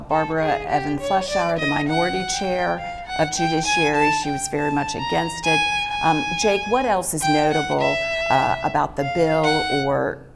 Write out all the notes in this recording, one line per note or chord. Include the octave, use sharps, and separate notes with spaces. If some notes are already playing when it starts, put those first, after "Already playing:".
A4
G#4
G4
C#5
D5
D#5
F#5
G5
F5
F#5
G5
G#5
A5
G5
A5
A#5
G#5
G#5
G5
F#5
E5
F5
F#5